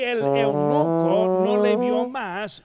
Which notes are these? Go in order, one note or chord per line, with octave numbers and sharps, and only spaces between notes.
C#3
D3
E3
F#3
G#3
B3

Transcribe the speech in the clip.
el eunuco no le vio más